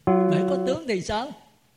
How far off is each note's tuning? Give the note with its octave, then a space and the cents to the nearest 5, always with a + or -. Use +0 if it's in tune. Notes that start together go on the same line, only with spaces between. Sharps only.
F#3 +15 F4 -20 F#5 +20